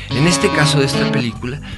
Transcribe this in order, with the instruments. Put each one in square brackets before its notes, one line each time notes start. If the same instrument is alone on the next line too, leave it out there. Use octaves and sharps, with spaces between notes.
[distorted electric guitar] C#3
[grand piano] C#4
D#4
C#4
[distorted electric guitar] D#3 [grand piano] A3